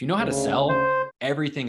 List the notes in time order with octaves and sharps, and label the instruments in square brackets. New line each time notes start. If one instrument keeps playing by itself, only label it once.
[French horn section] D2 C#3
[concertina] C5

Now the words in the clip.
you know how to sell, everything